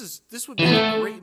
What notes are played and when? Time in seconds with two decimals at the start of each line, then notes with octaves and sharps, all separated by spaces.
0.59 E3
0.65 B3
0.71 A3